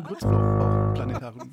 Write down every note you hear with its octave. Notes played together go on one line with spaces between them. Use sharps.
G#1